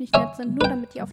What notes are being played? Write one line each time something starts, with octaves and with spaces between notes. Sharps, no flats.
C#5 E5 G#5
B4 G5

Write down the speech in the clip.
nicht nett sind, nur damit ihr auf